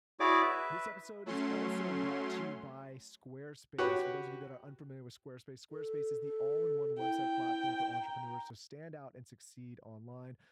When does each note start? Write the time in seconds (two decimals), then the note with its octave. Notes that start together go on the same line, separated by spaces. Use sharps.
0.20 E4 F#4 G#4 C#5 D5 D6
0.42 B4 E5
1.26 F#3 A3 C#4 C6
3.78 F#4 G4 B4 C#5
5.71 A4
6.21 A4
6.99 E4 G5
8.00 A#5